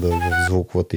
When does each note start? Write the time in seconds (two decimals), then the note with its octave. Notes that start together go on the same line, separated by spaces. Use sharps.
0.11 A5
0.20 G#5
0.31 F#5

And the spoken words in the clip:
да в звуковата